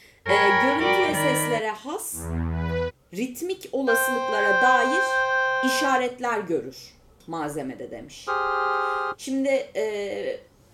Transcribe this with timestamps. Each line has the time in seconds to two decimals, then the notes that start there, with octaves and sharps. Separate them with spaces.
0.25 A#4 C#5 G5 G#5 B5
0.79 F#4 A#4 D5 G5 B5 D6
1.11 D#3 A#4 D5 B5
2.12 E2
2.49 B4
3.88 C5 G5
8.28 G4 G#4 C5 D#6 F6